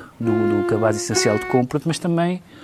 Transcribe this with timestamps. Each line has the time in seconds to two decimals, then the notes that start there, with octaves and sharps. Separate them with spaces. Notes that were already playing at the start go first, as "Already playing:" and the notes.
0.24 F4
1.12 F#4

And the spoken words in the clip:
do, do cabaz essencial de compra, mas também,